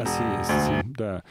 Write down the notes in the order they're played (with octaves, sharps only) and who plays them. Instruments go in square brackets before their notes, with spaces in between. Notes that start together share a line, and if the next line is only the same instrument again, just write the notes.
[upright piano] E1
D2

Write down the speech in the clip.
Así es, sí.